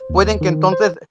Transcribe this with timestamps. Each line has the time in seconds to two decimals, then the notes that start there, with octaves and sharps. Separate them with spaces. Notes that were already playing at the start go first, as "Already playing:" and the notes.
Already playing: C5
0.10 D#2
0.41 D#3
0.72 C5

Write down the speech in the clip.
pueden que entonces